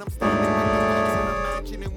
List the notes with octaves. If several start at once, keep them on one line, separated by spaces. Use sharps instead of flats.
D#1 G#2 A3 D4 G#4 C#5 D5